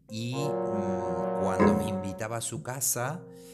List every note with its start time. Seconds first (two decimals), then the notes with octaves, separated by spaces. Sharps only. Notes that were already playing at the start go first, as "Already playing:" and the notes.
0.33 A#2 F#3
1.60 A#1 F2 G#2